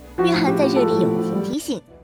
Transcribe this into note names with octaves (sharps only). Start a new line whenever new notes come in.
F3 F#4
A2
A2 G4
F3
F3 A4
A2
F3
F3
G3